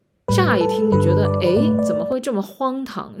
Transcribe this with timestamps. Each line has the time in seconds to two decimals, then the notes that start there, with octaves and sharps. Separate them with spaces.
0.28 A2 G3 B4
0.61 A4
0.92 G2 D3 G3 B4
1.25 D5
1.46 B4
1.57 A2 A3 D5
1.79 D5